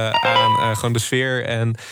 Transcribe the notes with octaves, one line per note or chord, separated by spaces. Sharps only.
A#5
C5
B5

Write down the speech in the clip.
aan gewoon de sfeer en